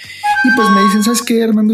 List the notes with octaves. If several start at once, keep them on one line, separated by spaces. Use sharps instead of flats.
G#5
G6
G6
C#6